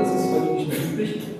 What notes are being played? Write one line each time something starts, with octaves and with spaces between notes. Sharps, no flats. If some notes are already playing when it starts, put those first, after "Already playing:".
Already playing: C3 D#3 G3 A#3 C#4 F#4